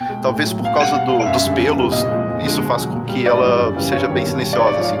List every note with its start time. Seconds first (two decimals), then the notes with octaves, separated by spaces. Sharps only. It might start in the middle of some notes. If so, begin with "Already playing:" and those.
Already playing: B2 G5
0.09 G#3
0.26 A2
0.43 F#3
0.59 B2
0.65 F5
0.76 G3 F#5
0.92 B2 F5
1.09 G#3 F5
1.26 F#2 E5
1.43 D3 G3
1.59 E2
1.76 C3 E3 G3
1.92 A#2 D#5
2.09 F3 G#3
2.26 F2
2.42 D3 F3 G#3
2.59 B2
2.75 F#3
2.92 A#2
3.09 G3
3.25 G#2 D5
3.42 E3 G3
3.59 F#2
3.75 C#3 E3 G3
3.92 G2 C#5
4.09 D#3 G3
4.25 B2
4.42 G3
4.53 D5
4.58 G#2 C#5
4.67 D5
4.76 F3 G#3
4.83 F5